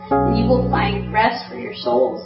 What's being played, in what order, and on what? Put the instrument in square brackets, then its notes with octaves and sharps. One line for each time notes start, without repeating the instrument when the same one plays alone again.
[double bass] B1 [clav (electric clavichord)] C#4 G#4 F5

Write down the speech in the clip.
and you will find rest for your souls.